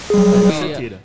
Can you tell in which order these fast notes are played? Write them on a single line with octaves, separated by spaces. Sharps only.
G#4 G3 F#3